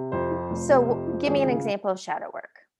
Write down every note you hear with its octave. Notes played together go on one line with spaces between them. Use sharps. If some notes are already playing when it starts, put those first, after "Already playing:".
Already playing: C3
F2 C5
F3
F1
C3
F2
F3
G#1 G#4
C#3
F4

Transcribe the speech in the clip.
So give me an example of shadow work.